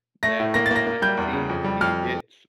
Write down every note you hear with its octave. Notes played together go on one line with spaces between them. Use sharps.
A3 A#6
A2
A#3 A#6
A6
A#3 A#6
A#3
G3 G6
E2
C#3
F2
G3
F2 F6